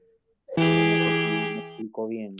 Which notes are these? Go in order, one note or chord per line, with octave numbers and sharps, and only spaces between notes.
E3 G4 G#4